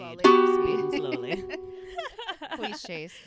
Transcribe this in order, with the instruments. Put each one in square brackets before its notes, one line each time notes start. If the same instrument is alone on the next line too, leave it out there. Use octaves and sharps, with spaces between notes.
[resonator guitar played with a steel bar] B3 F#4 G4